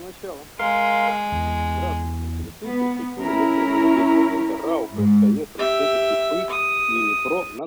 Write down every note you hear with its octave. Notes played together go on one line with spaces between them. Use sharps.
G#3 A#4 F5 C6
E2
B3
C#4 E4 A#4
G#2
G4 E5
D#6